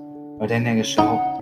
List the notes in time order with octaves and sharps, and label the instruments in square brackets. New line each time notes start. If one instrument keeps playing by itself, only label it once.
[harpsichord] D#4 [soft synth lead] F#5